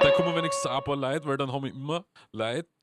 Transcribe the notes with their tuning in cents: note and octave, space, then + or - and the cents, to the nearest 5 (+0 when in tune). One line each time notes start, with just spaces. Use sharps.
C#5 +0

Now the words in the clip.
Da kommen wenigstens ein paar Leute, weil dann haben wir immer Leute,